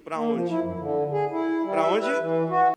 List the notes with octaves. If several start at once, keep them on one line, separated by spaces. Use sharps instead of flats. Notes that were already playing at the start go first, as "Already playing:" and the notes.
A#3
F3
E4
F#2
D3
G#4
E4
G3
E5
B4
E3
F#4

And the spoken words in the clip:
para onde? Para onde?